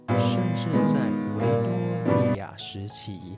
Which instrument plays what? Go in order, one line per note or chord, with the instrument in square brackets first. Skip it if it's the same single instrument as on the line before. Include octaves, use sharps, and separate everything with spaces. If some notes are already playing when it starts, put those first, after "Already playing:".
[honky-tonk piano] A#2 G3 B3
D#3 G#3 B3
A#2 G3 A#3
B2 G3 B3 D4